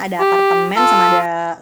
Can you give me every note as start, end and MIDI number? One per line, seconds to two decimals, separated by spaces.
0.20 0.68 67
0.77 1.23 65
0.77 1.18 69